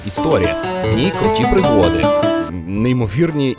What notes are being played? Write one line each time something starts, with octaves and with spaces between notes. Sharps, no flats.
D4
D4
E4
F#3
A2
E3
E3
F#3
A3
B3
B3
D4
E4
D4
E4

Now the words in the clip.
історія. В ній круті пригоди, неймовірні